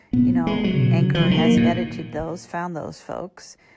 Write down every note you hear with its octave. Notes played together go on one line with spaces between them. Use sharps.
A#2 B3
G#3
F#3
C#3
B2
C#3
D#3 F3
F#3
D#3
A#3
A#2